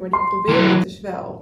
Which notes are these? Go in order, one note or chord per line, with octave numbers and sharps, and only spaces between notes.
C6
E3 F#3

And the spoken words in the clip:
Maar die proberen het dus wel.